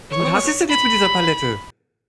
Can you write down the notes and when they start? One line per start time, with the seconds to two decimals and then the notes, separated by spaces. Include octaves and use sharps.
0.11 C#5
0.69 B5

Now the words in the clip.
Was ist denn jetzt mit dieser Palette?